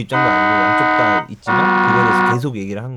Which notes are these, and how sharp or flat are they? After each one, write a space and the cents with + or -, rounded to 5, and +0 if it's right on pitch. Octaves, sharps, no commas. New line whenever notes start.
D#4 +0 F#5 +0 B5 +40
G3 -45 B3 +0 F#4 -45